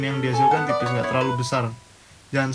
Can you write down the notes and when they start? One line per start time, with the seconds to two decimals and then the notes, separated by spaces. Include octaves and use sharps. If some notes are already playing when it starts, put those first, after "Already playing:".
Already playing: A4
0.11 C#4
0.33 A4 G#5
0.51 F#5
0.57 B3
0.69 D5
0.80 B3
0.86 C#5
1.03 E4 C#5
1.21 B4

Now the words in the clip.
yang dihasilkan tipis nggak terlalu besar jangan